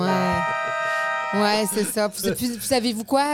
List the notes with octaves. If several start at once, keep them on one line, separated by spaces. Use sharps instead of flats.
D#5 E5 G5 A#5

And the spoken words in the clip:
Ouais. Ouais, c'est ça. Puis, puis, puis savez-vous quoi?